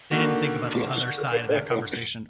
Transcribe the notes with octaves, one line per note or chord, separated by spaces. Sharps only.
D3 D#3 A#3 F#4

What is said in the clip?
They didn't think about the other side of that conversation.